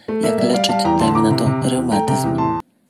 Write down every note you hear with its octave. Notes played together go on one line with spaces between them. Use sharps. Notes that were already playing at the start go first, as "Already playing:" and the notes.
A3
A#3 E5
G3 E5
G3 D5 F5
G3 F5 A5
E2 G5 A#5
D3 A5 C6
E3 A#5 D6
C3
C3
C3
E2
A3 G5 A#5
C3 G5 A#5
E2
A2 A5 C6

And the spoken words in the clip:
jak leczyć, dajmy na to, reumatyzm.